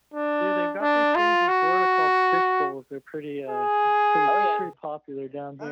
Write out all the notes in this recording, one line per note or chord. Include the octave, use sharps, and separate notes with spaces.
D4
D4
F4
F#4
G#4